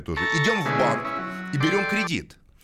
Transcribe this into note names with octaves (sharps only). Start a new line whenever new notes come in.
A4 A5 A#5 C#6
B2 D3 G#3 C#4 E4 G#4
C#4 E4
F#3
G4 A4 D5 C6 D6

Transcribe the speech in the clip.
тоже, идем в банк и берем кредит.